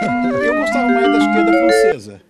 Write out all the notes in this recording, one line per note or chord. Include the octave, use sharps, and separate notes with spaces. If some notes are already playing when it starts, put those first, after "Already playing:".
Already playing: F5
B3
G4
C#5
D4 D5
G#3 D#5
E5
B3 F5
G4
D4
G#3
E4
C#5
A4